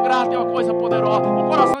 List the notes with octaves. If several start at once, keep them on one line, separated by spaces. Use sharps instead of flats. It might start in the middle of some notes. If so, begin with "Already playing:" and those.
Already playing: F3 A3 G4
A#2
F3
C3 G#4
G#3
E3 G4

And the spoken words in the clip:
grato é uma coisa poderosa. Um coração